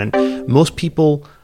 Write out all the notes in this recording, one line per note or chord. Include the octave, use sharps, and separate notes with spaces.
C4 G4 D5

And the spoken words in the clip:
And most people